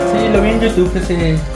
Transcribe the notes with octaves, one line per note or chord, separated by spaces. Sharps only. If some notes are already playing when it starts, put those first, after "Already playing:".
Already playing: F3 C#4 F4
C#3
F3